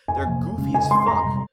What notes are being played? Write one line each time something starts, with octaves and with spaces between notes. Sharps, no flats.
F2 G#5
C3 F3 A#3
F2
C#3 G#3 C#4
C#3 G#5
G#3 C4 C6
F2 A#5
C3 G3